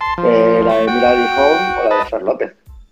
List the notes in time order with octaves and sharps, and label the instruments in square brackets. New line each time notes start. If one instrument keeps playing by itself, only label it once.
[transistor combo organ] A5 C6
F3
[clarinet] A3
[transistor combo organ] F#4 [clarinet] G5
[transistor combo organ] B4 D#5 A5